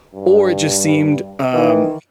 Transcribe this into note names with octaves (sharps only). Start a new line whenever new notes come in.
G2
D#3 E3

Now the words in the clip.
or it just seemed um,